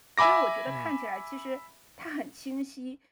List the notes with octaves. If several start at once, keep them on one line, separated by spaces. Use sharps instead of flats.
E5 G#5 B5 D6 A#6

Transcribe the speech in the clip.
所以我觉得看起来其实它很清晰。